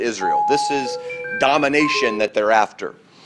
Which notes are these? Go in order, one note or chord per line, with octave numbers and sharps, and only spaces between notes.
G#5
B4
D7
G6
D#7
C6
G#4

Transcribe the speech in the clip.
Israel. This is domination that they're after.